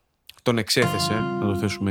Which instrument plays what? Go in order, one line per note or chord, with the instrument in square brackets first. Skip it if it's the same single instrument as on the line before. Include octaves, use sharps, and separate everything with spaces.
[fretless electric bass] G2 D3 F3 [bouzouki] F4
[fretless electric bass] C#3 G3 C4